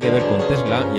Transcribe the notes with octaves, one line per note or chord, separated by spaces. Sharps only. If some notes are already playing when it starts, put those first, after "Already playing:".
E2 B2 D3 G#3 C5 B5
F#3 D4 G#4
C#4 F4 G#4 B4
B5
G2 C#3 F3
C#4 A#4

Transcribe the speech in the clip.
que ver con Tesla y